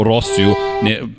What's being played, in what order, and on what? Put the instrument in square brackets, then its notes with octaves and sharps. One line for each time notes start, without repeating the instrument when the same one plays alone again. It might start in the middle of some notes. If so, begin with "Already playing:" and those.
[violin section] E4 G4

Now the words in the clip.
o Rossiju, ne,